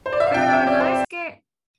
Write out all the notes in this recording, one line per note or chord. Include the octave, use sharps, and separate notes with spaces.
C5
D5
E5
F5
C3 F3 G5
E5
D5
C5